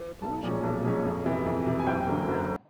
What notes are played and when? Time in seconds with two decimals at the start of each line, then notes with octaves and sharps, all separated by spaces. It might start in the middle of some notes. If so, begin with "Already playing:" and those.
0.22 B1 A5
0.43 A#2 F3 G#3 C#4
0.63 B1
0.84 A#2 F3 G#3 C#4
1.05 F2
1.25 C3 E3
1.46 F2
1.66 C3 E3
1.79 G#5
1.87 F#1 G5
2.07 F#2 D3 F#3 A#3
2.28 F#1